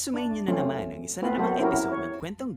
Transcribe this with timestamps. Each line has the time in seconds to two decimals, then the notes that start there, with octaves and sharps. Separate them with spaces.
0.14 D4
0.48 F#3 A3 C4 C#4 F4
1.22 B3 C4 F4 B4
1.38 F#3 A#3 C4 F#4 A4 C5
1.59 C#4 E4 F#4 G4 A#4
1.92 C#5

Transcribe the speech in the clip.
sumayin nyo na naman ang isa na namang episode ng Kwentong